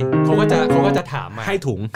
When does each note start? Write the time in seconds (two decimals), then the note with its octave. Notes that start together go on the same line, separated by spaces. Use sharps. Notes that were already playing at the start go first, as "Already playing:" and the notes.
Already playing: C3
0.12 D#3
0.31 G#3
0.50 B3
0.70 C#3